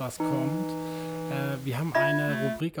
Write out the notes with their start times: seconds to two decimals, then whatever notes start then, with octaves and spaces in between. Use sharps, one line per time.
0.20 E3 D#4
1.95 F4 E5 B5 G#6
2.28 A3